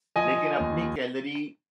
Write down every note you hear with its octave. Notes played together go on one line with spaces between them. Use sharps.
F3 D#5 G#5
D#2